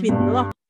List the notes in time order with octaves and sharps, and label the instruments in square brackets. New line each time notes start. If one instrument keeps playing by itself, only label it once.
[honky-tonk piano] G2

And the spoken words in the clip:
kvinne, da.